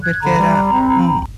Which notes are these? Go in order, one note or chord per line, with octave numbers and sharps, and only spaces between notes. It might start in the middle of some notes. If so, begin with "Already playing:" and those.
F#6 G#6
D3 A#5 B5
G3
C4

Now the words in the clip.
perché era un-